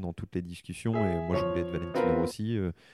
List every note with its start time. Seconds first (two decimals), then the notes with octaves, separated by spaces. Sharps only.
0.93 G#4 E5
1.34 F3 C#5
1.94 B3 C4 F4 A#4 B4